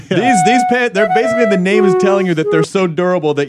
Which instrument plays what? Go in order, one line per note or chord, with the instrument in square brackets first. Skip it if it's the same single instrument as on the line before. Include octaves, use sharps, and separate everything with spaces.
[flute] F#5
E5
F#5
E5
F#4
G#4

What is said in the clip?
These these pants, they're basically the name is telling you that they're so durable that